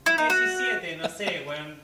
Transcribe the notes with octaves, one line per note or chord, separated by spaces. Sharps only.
E4
D#4
F#4